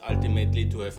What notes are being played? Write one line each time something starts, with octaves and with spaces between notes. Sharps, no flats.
F#1